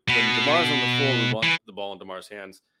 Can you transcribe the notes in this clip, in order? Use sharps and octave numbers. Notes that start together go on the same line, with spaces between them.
B2
E3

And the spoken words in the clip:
when Demar's on the floor, we want the ball in Demar's hands.